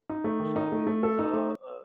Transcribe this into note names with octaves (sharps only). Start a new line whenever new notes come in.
D#4
A3
D#3
D#4
A3
A3
A4
D#4
A3